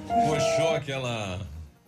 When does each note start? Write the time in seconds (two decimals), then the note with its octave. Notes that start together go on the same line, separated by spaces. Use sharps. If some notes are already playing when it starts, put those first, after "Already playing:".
Already playing: G2 D#3
0.10 F5
0.32 E5